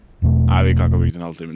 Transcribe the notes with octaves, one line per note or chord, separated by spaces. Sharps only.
E1 E2 B2 A3